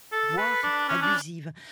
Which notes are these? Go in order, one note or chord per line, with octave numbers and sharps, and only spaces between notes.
A4
B4
D4
C#4
D4